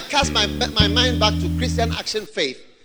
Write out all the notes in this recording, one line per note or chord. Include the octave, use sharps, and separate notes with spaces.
D2
E2 A3 D4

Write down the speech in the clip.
cast my, my mind back to Christian Action Faith